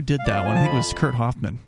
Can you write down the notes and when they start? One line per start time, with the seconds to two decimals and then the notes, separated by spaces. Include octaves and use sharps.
0.19 F5
0.24 F2 D5
0.35 F5
0.45 F3 G#5
0.55 A5
0.65 F2 B5
0.86 F2